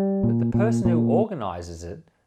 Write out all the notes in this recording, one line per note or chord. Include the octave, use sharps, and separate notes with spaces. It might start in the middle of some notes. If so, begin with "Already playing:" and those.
Already playing: G3
A#2
A#2
A#2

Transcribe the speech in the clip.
that the person who organizes it,